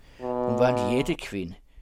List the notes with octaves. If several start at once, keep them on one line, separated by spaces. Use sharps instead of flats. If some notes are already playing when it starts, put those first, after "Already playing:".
B2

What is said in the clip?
Hun var en jættekvinde,